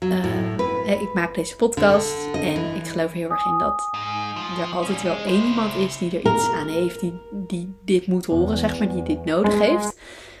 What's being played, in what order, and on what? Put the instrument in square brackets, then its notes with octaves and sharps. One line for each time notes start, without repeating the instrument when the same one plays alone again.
[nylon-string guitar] F#3
A2
B4
D3
D#5
E3
[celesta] G#5 D#6
[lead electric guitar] G#2
F3
G3 C#4
G#3
E4 C5
[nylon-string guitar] A#4
[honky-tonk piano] E2
G#3